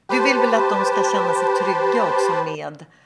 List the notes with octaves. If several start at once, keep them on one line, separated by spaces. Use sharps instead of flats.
G4 B4 C5 A5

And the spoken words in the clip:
Du vill väl att de ska känna sig trygga också med